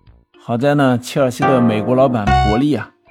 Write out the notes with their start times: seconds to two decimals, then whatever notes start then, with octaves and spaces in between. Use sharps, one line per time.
1.42 D#3 F3 D#4 G4
2.27 C2 F#4 F#5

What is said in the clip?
好在呢，切尔西的美国老板伯利啊，